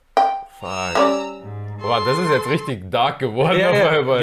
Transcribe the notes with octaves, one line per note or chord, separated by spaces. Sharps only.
G5
A#5 E6
G3 C#4 D5
G#2
A4 C6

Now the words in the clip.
Fuck. Boah, das ist jetzt richtig dark geworden Ja, ja, einmal.